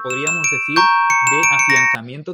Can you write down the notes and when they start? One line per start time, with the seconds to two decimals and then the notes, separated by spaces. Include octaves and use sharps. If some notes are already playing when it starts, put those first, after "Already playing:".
Already playing: C#6 E6 G6
0.10 E7
0.27 E7
0.44 D7
0.76 A#5 C#6 G6
1.10 C#7
1.27 E7
1.43 D7
1.59 C#7
1.70 A#6
1.76 C#7